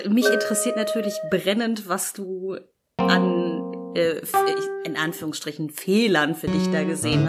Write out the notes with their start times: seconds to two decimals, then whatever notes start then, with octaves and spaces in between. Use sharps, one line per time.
0.22 G#4 C#5 D#5
2.99 F#3 A#3 C4
4.34 G4 G5 D6
6.47 F#3
7.12 D3